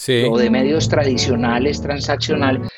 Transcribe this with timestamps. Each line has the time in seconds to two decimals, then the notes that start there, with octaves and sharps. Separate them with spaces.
0.36 E2 F3 A3
0.75 A1 F#2 A2 C3
1.11 F#1 C#2 G2 D3 F#3 A3
1.54 D#2 G#2
1.95 A#2
2.28 F#1 F#2 A2 F#3 B3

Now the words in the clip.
o de medios tradicionales, transaccional,